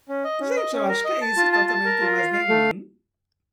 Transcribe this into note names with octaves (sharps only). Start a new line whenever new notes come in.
C#4
D#5
C#4
D#5
C#4
A#4
D#5
A5
F4
A5
A5
A#4
F4
F5
F5
A3